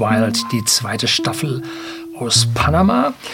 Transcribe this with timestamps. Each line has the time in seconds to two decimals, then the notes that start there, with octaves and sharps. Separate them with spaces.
0.10 A#3
0.39 C6
1.19 E4
2.35 A#2
2.61 E2